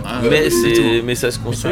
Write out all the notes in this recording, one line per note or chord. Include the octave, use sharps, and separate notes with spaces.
A#4
B4
D#4
F#4
F4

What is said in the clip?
Ah, mais, ouais, c'est, mais ça se Mais ça construit.